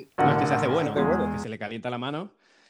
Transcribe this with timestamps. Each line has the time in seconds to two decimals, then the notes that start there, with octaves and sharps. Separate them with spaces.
0.18 A1 D3 A3 A#3 F#5
0.96 E2 G#3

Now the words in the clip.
No, es que se hace bueno, se hace bueno. que se le calienta la mano